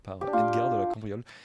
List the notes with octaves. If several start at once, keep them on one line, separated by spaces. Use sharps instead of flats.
G4
D4
F4